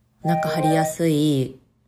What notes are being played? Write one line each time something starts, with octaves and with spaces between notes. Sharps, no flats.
D#5 G5
A#4
C5
D5
D#5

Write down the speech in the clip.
お腹張りやすい、